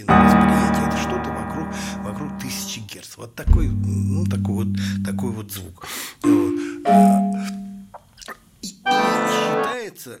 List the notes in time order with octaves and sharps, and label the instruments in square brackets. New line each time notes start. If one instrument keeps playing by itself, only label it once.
[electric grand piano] A1 D#2 G3 F#5 D#6
[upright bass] G2 A#3
[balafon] D4 F4
G3 A#3 G#4 E5 F5
[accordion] F2 D3 B3 [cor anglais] G5
[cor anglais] A3
C#4